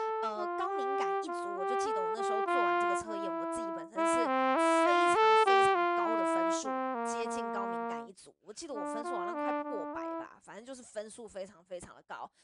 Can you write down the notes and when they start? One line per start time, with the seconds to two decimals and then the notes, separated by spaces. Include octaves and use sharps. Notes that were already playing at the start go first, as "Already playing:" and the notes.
Already playing: A4
0.37 F4
0.67 G4
1.28 F4
1.58 G4
1.87 A4
2.17 G4
2.46 F4
3.06 E4
3.97 E4
4.26 C4
4.56 E4
4.86 F4
5.16 A4
5.46 G4
5.75 F4
6.05 E4
6.65 C4
6.95 A#3
7.25 A#3
8.75 D4
9.04 F4
9.34 D4
9.64 D4
9.94 E4